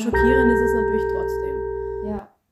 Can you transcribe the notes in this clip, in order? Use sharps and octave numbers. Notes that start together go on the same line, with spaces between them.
B1 G4 A4 A#5 G6 A#6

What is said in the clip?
schockierend ist es natürlich trotzdem. Ja,